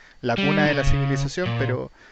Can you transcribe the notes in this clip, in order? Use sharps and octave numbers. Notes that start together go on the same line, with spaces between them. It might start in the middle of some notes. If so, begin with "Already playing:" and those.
G3
D#3
C#3
A#2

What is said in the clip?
la cuna de la civilización, pero